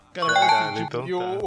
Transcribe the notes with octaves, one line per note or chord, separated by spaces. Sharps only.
C#6
F#6
G5
G#5
A5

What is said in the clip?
Cara, mas assim, tipo, então E o, tá.